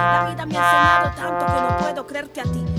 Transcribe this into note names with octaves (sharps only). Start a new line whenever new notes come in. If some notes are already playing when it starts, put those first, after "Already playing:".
Already playing: F3
F3
F3